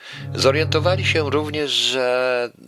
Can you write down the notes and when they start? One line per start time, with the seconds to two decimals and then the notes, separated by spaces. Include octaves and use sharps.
0.14 G2 C#3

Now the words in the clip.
Zorientowali się również, że